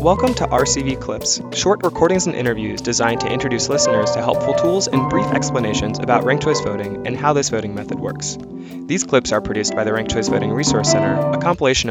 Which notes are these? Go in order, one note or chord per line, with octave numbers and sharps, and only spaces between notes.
C6
B1 B4 B5
A3 A4 A5
B1 B4 B5
B1
B1
A3
B1
B2
B1
B1 A4 A5
B1
B1
E2
C3
C3
A5
E1 G4 G5
E1
E1
E2 D5
C5
E1 D5
E1
E1 D5
E5
E1 D5
E1
D3 C6
D3 C5 C6
D3
G1
D3
G3
D3 B4 B5
G3 A4 A5
C6
G3 B4 B5
G3
G1
D3
B3
G3
F2
D3
G3
B3
F2
F2
F2
B3
G3
B3
G3 E4 E5
G3
G3
D3
G3
D3
E2 E4 E5
D3
D5
F1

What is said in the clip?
Welcome to RCV Clips, short recordings and interviews designed to introduce listeners to helpful tools and brief explanations about ranked choice voting and how this voting method works. These clips are produced by the Ranked Choice Voting Resource Center, a compilation